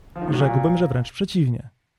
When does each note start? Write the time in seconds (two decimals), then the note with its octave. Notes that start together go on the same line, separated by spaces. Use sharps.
0.16 F3
0.22 D#3
0.28 A2
0.34 F#3
0.40 A#2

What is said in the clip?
Rzekłbym, że wręcz przeciwnie.